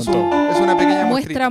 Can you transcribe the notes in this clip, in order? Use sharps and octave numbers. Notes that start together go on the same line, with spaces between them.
F4 G#5
A5
D4 B5
A5
F4 G#5
A5
D4 A5
F#5